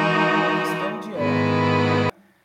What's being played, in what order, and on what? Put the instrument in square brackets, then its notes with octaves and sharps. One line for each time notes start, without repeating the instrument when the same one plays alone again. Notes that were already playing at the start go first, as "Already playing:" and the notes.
Already playing: [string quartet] E3 G#3 D#4 F#4 A#4
G#2 D#3 G#3 B3 E4